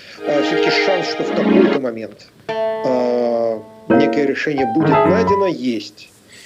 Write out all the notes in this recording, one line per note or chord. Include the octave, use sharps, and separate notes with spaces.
D#4 G#4 A#4 F5 G5 A#5
G3 A3 C#4 D#4 F4 G#4
A3
A#3 E4 A#4 C#5 F5
G5
G#2 D3 D#3
G#4 E5 A5
F#2
B5